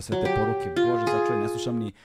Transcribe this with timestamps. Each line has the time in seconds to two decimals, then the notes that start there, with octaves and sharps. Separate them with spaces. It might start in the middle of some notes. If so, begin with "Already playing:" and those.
0.12 F#3
0.25 G4
0.76 F4
1.07 G#4